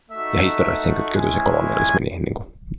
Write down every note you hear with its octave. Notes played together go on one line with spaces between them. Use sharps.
A3 D#4 F#4 E5
G#3 C#4 E4 G#5